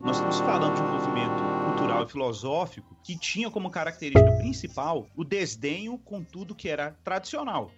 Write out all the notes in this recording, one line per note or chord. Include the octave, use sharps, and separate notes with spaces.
A#2 D#3 G3 C4 D4 F#4
A#1 F#2 A#2 G#4 E5